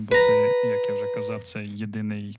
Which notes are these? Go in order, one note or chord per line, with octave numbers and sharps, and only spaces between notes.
B4 A#5